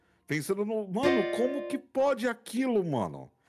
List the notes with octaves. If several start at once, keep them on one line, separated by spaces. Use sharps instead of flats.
F4 C5 D5 D#5 F#5